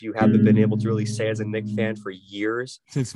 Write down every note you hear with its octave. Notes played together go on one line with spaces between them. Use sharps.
A2 C3 G#3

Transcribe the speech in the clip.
you haven't been able to really say as a Knick fan for years. Since